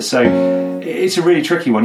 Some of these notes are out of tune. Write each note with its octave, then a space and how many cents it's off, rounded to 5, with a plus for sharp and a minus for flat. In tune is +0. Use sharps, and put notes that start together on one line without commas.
F#3 -30 A#3 -5 C#4 -20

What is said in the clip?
So it's a really tricky one.